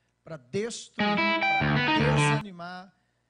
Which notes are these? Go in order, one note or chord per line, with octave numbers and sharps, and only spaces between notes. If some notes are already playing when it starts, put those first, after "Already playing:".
G#3
E4
G5
D2
B3
D#4
D2
D3